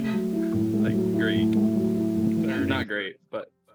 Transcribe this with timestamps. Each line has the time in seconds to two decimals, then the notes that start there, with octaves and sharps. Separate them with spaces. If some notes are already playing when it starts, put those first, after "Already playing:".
Already playing: A3
0.13 F#3
0.33 E4
0.53 A2
0.74 A3
0.93 F#3
1.14 E4
1.35 A2
1.55 A3
1.75 F#3
1.95 E4
2.16 A2
2.36 E3
2.57 F#2